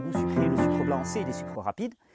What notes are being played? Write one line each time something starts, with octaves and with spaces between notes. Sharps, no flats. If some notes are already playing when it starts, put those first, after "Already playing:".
Already playing: C4
F2
C3 E3
F2 D4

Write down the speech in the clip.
goût sucré, le sucre blanc, c'est des sucres rapides,